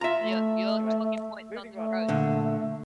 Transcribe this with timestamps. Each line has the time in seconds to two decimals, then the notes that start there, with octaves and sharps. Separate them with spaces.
0.01 F4 E5 A#5
0.22 A3
1.74 A3
2.08 A#2 D3